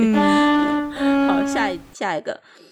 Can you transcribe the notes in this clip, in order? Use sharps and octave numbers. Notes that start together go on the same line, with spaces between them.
D4
C#4